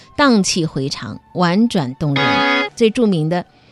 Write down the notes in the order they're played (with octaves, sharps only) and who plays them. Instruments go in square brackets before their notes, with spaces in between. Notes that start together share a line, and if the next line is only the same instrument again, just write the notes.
[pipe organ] B3 C#4 [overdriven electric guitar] G#4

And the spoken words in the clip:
荡气回肠、婉转动人。最著名的